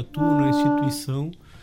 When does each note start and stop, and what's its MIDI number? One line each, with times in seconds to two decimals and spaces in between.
0.12 1.03 62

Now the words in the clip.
Atuo na instituição